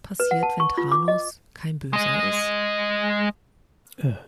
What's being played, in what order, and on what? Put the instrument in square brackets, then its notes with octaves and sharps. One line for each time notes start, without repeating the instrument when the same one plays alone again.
[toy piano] B4
F#5
A5
C#6
F4
D6
D#5
[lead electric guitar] G#3 D#5